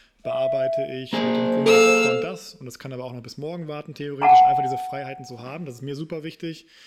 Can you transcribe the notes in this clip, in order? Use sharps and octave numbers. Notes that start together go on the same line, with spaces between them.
E5
A#3 G#4 C5
A4 F5 E6
F#5 A5 A#5